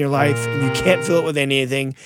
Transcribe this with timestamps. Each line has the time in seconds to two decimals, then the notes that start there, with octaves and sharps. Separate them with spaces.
0.15 A#2 A#4
0.60 C3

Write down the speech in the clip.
your life and you can't fill it with anything.